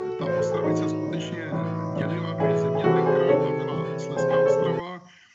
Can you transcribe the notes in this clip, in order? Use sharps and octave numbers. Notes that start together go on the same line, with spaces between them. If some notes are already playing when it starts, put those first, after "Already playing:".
Already playing: F#4 A4
A2 E3
C5
A4
G#4
A2 E3 D#4 F#4
A2 E3
A2 E3
A2 E3
A2 E3 E4 G#4
G#4
C3 E3 F#4 A4
G#4 C5
C3 D#3 A4 C#5
C3 E3
C3 E3 G#4 C5
G#4 C5
A4 C#5
C3 E3